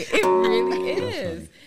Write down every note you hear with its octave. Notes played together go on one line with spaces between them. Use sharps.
F#2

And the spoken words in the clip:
It really is.